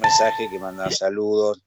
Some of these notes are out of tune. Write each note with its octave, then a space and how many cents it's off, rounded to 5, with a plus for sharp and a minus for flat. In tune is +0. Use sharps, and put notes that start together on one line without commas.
A5 +10